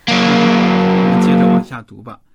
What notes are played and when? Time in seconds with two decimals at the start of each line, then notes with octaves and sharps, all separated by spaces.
0.08 F#3 A#3